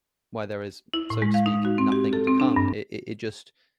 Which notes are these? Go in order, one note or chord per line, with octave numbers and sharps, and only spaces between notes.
E4
A2
G#3
F5
D#4
F#4
C4
G4
A4
C4
D4
G2